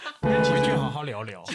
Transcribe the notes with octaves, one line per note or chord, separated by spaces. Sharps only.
C#2 A3 G#4 B4